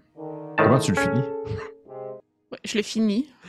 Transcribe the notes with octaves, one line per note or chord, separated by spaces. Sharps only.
D3 D#3
A2 D#3 G#4 A4 A5
C#4
C3 G#3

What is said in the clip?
Comment tu le finis? Ouais, je l'ai fini.